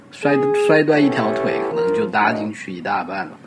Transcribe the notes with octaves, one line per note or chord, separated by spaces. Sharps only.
G#4
A2 A3 B3 C#4 E4 G4
F3 A#4
E3 F#3 G#3 A#3 D4 D#4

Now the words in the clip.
摔摔断一条腿，可能就搭进去一大半了。